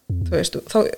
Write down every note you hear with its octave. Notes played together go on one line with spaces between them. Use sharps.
F2
E2